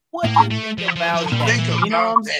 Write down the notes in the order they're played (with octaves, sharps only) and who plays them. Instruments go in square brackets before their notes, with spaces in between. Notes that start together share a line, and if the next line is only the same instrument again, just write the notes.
[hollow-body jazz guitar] A2 [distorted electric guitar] A#3
[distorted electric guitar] A3
F3
F3
F3
F3
[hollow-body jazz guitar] A#2 [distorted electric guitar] G3
[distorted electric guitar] F3
E3
F3